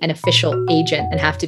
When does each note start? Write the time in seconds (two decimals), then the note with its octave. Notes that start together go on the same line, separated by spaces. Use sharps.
0.24 A#2
0.52 F#4
0.68 F#5
0.99 F2
1.13 C#5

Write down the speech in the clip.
an official agent and have to